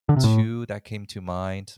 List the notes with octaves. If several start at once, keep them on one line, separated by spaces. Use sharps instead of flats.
D3
C3
A2